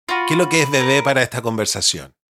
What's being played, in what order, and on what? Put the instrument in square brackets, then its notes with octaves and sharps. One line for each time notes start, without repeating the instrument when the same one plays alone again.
[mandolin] F4 F#4 [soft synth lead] B5
[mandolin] A#4